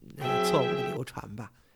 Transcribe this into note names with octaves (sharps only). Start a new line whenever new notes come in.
F#3 C4 G#4 E5 G5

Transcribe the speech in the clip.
呃错误的流传吧。